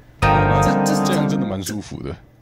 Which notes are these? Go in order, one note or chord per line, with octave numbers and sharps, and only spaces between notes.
G1 D3 D#3 F3 A#3 G5 A#5 D#6
G3 C4 C#4